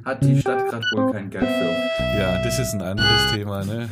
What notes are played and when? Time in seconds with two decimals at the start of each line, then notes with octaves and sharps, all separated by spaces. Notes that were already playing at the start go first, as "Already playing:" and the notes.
0.22 C#3
0.46 G4
0.82 F#6
0.97 C4
1.42 B3 C4 E5
1.99 B1
2.99 C2 G#4 F#6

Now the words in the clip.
Da hat die Stadt gerade wohl kein Geld für. Ja, das ist ein anderes Thema, ne?